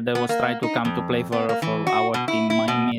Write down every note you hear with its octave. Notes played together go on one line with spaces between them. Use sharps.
B3
A#3
D#4
F2
B3
A#3
E3
F#4
B2
E4
E4
B2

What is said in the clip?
that was trying to come to play for for our team, my me